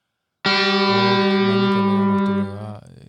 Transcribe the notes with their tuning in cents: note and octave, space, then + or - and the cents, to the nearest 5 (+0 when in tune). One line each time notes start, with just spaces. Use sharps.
G3 +20 G4 -40